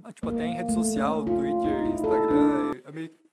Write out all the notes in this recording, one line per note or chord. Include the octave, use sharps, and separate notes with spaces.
A#3
A3
C#4
F4
D#4
E4
A4
D4